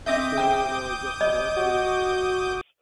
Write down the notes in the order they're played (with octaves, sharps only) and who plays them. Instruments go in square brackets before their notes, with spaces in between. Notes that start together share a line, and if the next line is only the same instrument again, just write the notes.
[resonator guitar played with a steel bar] C4 D#5 E5 [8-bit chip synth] D6 D#6 G6
[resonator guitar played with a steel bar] C5 G5
[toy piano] D#5
[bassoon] F#4